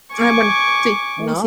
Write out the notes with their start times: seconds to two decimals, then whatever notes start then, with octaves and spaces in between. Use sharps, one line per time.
0.15 G#5 C#6 D6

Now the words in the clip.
Ah, bueno, sí. ¿no?